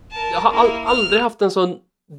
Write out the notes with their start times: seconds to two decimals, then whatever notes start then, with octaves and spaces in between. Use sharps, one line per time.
0.12 A#4 A5
0.51 A#3 E4
0.87 F6 F7